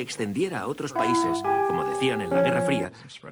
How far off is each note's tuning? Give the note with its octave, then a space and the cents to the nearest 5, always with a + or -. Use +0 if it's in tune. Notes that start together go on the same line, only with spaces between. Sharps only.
E4 +30 F#5 +0
G4 +15 G#5 +0
F3 +0 C#4 +0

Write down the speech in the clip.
extendiera a otros países, como decían en la Guerra Fría,